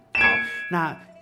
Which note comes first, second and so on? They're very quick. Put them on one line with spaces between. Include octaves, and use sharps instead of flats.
E7 D7 G#6 C#7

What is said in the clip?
好，那。